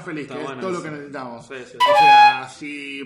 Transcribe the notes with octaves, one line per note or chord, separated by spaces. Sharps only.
B5
D5
G#5